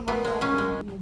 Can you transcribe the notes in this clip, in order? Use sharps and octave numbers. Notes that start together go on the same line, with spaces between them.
A#2 B3
G#3
A#2 C#4
G#3